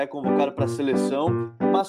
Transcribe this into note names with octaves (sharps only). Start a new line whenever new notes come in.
G3 B3 D4 G4
A#2
G3 B3 D4 G4
A#2
G3 B3 D4 G4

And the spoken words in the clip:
é convocado para a seleção, mas